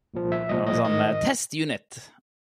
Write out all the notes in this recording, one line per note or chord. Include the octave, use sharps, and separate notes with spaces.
C2 A#2 F3
E5
C2 A#2 F3 D#5
D#5
G#2 D#3 D#5